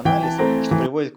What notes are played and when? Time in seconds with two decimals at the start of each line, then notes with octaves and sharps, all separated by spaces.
0.05 E3 G5
0.23 A5
0.38 A3 C4 A#5
0.71 E3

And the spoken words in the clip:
анализ, что приводит